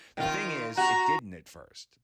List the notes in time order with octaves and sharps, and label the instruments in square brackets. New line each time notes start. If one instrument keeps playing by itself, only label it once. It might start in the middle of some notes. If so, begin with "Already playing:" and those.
[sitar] D#3 F4
[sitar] F#4 [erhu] A#5